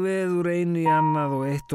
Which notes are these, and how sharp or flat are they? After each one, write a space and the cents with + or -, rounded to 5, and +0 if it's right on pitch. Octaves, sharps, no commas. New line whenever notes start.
A#5 +25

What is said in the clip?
veður einu í annað og eitt